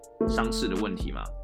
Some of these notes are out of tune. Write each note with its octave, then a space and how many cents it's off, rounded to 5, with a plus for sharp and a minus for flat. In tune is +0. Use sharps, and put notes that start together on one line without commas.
A3 +20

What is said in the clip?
伤势的问题嘛，